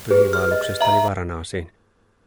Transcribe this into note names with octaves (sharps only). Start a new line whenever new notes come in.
G4 G#4 B4
F6
D#5
E5 A#5